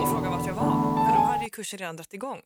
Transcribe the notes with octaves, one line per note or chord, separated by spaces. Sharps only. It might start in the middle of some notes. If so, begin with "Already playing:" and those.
Already playing: E1 E2 D3 B5
E2 D3 A3 D4
A5
G#5